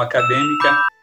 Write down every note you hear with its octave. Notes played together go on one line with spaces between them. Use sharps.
E6 E7
F7
B5 D6 G6